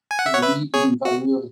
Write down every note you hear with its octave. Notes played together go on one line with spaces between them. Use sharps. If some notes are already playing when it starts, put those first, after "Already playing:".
G#5
F#5
E5
C#5 F#5
B4 E5
G#4 C#5
F#4